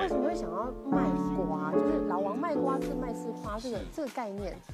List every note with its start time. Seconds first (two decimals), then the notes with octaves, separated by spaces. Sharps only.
0.10 A3 F4 G#4 D5
0.91 D3 F#3 A3 C#4 F#4
1.73 A3 D4 G#4 C#5
2.55 F3 B3 D4 F#4 A4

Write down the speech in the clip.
为什么会想要卖瓜？就是老王卖瓜，自卖自夸，这个这个概念，